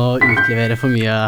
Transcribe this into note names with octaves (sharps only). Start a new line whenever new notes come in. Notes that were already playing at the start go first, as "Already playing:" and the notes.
B6
C#7
G6